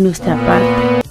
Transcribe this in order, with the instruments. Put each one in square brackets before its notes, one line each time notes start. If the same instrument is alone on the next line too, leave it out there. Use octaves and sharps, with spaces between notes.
[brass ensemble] A#2 B3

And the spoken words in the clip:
nuestra parte.